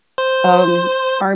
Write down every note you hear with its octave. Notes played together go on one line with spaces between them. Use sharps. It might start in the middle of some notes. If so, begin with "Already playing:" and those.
C5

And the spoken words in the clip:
um, our